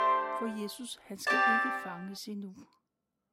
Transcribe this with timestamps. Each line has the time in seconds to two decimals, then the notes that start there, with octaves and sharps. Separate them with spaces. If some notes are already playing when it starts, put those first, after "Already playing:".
Already playing: A3 D4 G4 C5
1.27 C4 G4 D5 A5